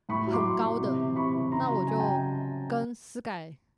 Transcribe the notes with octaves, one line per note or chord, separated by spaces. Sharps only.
A2 B5 C#6
F#3
C6 D6
A2
F#3
C3
E3
C3 B5 C#6
E3
C#3 A#5 C6
F#3
C#3 G#5 A#5
G5 A5